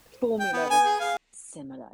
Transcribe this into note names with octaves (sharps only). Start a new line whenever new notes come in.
G5
B3
G#5
G#4
F5